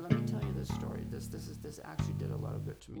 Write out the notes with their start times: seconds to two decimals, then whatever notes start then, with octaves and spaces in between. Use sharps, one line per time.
0.10 A#2 D3 G#3
0.42 C2
0.69 D1
1.99 G1